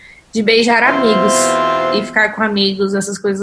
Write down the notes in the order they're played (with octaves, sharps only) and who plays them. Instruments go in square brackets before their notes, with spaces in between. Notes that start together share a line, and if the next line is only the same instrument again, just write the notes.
[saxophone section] E2 B2 C4 F4 C5 E5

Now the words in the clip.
de beijar amigos e ficar com amigos, essas coisas.